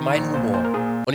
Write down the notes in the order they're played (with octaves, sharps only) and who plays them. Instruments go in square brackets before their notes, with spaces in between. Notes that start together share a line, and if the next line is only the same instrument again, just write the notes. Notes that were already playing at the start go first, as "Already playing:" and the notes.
Already playing: [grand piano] D#3
A#1
[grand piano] A#2 [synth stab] C5
[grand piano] A#2 [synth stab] C5
[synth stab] A#4
[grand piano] A#2 [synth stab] G#4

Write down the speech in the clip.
mein Humor. Und